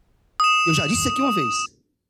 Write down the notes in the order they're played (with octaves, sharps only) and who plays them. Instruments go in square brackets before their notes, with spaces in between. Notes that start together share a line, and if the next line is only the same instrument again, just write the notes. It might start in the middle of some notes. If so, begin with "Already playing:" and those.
[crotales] D#6 E7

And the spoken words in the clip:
eu já disse aqui uma vez.